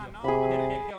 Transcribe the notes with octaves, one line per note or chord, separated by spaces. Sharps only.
C3 G#4 B5